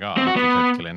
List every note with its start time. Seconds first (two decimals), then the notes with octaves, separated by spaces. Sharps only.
0.17 C4
0.27 F#4
0.36 B3